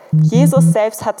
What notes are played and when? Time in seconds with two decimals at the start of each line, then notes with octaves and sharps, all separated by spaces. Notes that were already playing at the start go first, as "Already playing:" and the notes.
0.13 D#3
0.34 E3
0.56 E3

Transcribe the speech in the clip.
Jesus selbst hat